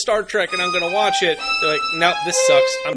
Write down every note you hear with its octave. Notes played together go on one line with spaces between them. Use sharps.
D#6
G5
E6
G#5
C5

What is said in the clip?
Star Trek and I'm gonna watch it." They're like, "No, this sucks. I'm